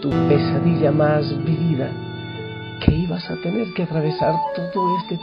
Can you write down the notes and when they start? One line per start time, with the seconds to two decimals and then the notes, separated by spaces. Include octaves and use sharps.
0.11 G2 A#2 E3 B3
4.02 F#4
4.17 A5
4.44 C#5
4.76 B5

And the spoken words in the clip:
tu pesadilla más vivida que ibas a tener que atravesar todo este